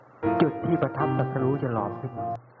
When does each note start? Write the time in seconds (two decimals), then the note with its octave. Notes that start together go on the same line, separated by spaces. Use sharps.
0.23 A2 F3 A#4
0.61 A2 F3
1.00 C3 D#3 G4
1.39 A#2 F3
1.78 A#2 F3
2.17 A#2 F3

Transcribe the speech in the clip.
จุดที่ประทับตัสรู้จะหลอมขึ้นมา